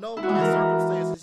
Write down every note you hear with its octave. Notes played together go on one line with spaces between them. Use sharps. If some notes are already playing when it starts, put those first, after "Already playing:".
E4
F#4
G#3
E3
A#4